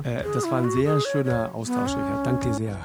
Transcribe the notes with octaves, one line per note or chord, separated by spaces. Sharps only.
G#4
E4
F#4
G#4
C#5
C#5
B3
C#4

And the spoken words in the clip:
Äh, das war ein sehr schöner Austausch, Richard. Danke dir sehr.